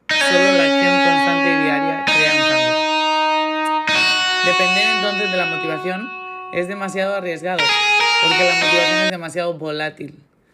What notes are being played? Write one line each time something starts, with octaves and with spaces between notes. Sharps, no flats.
D#4
C#4
D#4
D#4
F#4
A#4
G#4
A#4
F#4
D#4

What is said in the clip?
solo la acción constante y diaria crea un cambio. Depender entonces de la motivación es demasiado arriesgado, porque la motivación es demasiado volátil.